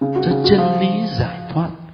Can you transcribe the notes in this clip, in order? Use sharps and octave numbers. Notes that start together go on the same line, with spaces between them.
C#3
F#4
C#3
F#4
F3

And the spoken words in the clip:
cho chân lý giải thoát,